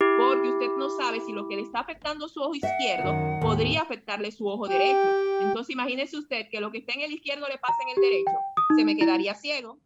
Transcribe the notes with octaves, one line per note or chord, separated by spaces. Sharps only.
E4 G4
E5 F#5
F#2 D#3
D#2 A2
G4 G5
A#5
G4
G5
D#6
D#4
E4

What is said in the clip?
porque usted no sabe si lo que le está afectando su ojo izquierdo podría afectarle su ojo derecho. Entonces, imagínese usted que lo que está en el izquierdo le pasa en el derecho, se me quedaría ciego.